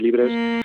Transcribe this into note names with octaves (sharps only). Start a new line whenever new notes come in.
A#3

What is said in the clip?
libres,